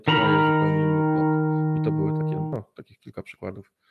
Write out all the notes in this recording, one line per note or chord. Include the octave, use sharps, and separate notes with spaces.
D#3 A#4 A#5 B5